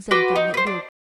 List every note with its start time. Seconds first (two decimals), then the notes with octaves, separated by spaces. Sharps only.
0.11 F#4 B4 C6 D6
0.36 D#4
0.54 B4 C5
0.67 D4